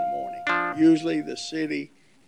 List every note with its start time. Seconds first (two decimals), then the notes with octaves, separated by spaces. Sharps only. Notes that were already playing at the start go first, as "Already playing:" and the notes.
Already playing: F5
0.47 F3 D4